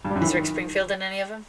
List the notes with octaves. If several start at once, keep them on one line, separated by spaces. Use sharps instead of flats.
G2
G3
F#2
E3
D#3